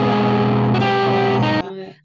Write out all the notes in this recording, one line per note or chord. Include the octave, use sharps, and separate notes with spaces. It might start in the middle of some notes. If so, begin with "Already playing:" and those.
Already playing: B2 G#3 C4 G#4
F#4
G4
D#4